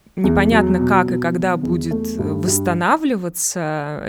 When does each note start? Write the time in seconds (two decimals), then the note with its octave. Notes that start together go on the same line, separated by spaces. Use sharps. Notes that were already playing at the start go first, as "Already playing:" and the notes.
0.24 E2
0.52 F#3
0.80 B2
1.08 B2
1.35 F#3
1.63 E2
1.91 A3
2.19 G2
2.48 G2